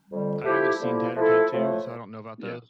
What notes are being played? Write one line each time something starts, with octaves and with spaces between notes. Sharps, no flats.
F2 D3 G3
F3 A3 E4 G4
D3 F3 A#3 E4
F3 A3 E4 A4
A2 F3 A3